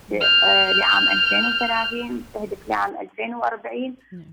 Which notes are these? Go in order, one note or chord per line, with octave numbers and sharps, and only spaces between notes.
F6 G6